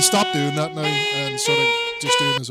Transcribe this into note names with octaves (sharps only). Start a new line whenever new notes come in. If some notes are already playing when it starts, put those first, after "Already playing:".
Already playing: F#4
G#4
A#4
B4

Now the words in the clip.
stopped doing that now and sort of just doing his